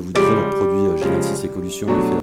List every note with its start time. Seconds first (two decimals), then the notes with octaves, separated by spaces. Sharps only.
0.15 C#3 F3 G3 G#3
1.01 C#3 F3 G#3
1.88 B2 F#3 A3 D4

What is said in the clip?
vous disais, notre produit J26 Écolution est fait à